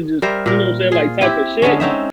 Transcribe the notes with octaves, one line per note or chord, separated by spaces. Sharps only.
G3 A#4 C5 E5
A#2 A#4
F4 G#4
C4 E4 G4
D3 G#3 B3 C#4
C4 C#4 D#4 E5